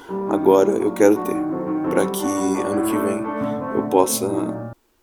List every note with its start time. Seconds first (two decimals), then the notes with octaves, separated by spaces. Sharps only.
0.09 G3 A#3
0.27 D#3
0.44 G3 A#3
0.61 A2
0.79 F#3 A#3 D4 F#4
0.96 A2
1.14 F#3 A#3 D4 F#4
1.31 D#3
1.49 F#3 C4 F#4 A4
1.66 D#3
1.84 F#3 C4 F#4 A4
2.01 G3
2.19 D4 F#4
2.37 G3
2.54 D4 F#4
2.72 A2
2.89 A3 D4 A4
3.06 A2
3.24 A3 D4 A4
3.41 D3
3.59 A3 C4
3.77 D3
3.93 A3 C4
4.12 A#2
4.28 F#3 A3 D#4
4.46 A#2